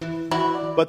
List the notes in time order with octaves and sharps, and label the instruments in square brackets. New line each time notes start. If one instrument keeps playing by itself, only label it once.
[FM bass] E3
[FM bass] E3 [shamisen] E4 [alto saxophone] F#4
[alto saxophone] D5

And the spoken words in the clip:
But